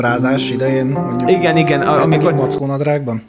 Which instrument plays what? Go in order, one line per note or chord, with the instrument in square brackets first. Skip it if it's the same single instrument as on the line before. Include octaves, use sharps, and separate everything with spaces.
[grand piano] C3
G3
D4
F3
F4
F3
G3
D3
G3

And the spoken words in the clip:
rázás idején, mondjuk. Igen, igen. Amikor... mackónadrágban?